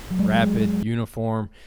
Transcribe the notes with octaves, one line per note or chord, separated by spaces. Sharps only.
F#3
G#3